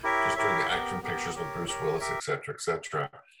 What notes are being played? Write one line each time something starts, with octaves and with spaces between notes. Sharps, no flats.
E4 G4 A#4 C#5 E5
E4 G4 A#4 C#5 E5
B3 G4 A#4
B3 G4 A#4
G4 A#4 C#5
G4 A#4 C#5
G4 A#4 E5